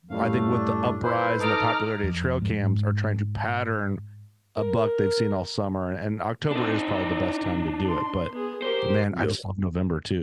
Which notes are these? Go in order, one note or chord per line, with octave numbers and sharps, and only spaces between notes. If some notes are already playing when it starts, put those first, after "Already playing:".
F#2 A2 G3 A3 F5
D4
E4 B4 C5
D#4 A4 A#5 D6 F6
F2
G#2
A#4
C4 D4 D#4
C6
B3 G#4
G4 A#4 C5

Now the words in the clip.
I think, with the uprise and the popularity of trail cams, are trying to pattern a buck they've seen all summer, and, October is probably the best time to do it. But, but man, I just love November too.